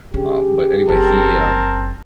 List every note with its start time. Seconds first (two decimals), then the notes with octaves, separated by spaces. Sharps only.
0.14 D3 C#4 G4 G#4
0.89 F#1 C4 A#4 A5